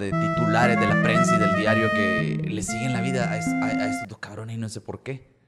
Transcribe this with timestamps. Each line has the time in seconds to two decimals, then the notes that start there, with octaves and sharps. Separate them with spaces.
0.12 E3 E5
0.37 E3
0.62 G#3 F5
0.76 C#5
0.89 E3 D5
1.02 D#5
1.15 F#3 E5
1.27 E5
1.40 G#2 E5
1.54 D#5
1.66 A3 D#5
1.92 A3
2.18 D#3
2.42 F#3
2.68 A3 F5
2.94 F#3
3.20 E3 F5
3.46 C4
3.72 C4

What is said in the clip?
De titulares de la prensa y del diario que le siguen la vida a, es- a- a estos dos cabrones y no sé por qué.